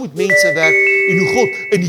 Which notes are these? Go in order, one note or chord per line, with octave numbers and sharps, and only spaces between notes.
G#4
D5 B6
G4 C#7
E7